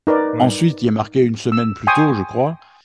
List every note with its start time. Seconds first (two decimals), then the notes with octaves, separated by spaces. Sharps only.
0.07 D#4 A#4 B4 D5
1.52 E6
1.87 G5 G#5 C6 C#6 D#6